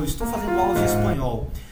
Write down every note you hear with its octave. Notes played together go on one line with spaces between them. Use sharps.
A#3
F4
G#2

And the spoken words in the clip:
eu estou fazendo aulas de espanhol.